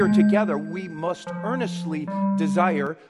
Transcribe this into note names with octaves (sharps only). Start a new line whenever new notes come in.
G#3 G6
F3
G3